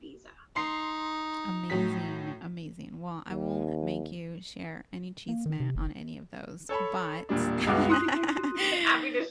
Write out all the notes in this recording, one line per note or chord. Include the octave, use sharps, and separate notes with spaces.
D#4 C6 C7
A2 F#3 B6
D#2
A#3
D#3
C3
F#1
A4 C#5 A5 B5
E1 A#2 G3 D4
C#2 G2 G#3 B3 F#4 D6
C6 D#6 F#6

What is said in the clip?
Visa. Amazing, amazing. Well, I won't make you share any chisme on any of those, but happy to